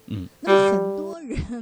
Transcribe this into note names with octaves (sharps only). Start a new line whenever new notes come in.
G3